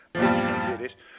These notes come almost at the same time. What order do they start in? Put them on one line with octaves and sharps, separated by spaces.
F3 A#2 E2 G3 G2